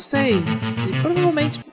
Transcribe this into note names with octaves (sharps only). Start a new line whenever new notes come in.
A2
G2
A2
A2
A#2
C3
D3
A#2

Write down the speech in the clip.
sei se provavelmente,